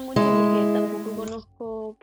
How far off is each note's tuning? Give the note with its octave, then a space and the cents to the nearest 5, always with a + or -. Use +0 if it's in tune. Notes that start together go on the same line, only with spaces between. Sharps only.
G#3 +0 E4 +0